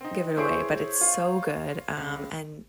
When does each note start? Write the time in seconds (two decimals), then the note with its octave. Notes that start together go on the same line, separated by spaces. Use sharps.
0.01 C4 D#4
0.37 E4 G#4 C5 C#5 D7
1.01 F4
1.97 C#2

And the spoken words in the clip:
give it away, but it's so good. Um, and